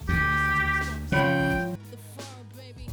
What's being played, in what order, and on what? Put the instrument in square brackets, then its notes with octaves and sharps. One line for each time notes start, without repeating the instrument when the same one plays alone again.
[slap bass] D2 [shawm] G4
[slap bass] C#3 [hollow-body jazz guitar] F3 C#5 B5 [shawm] G5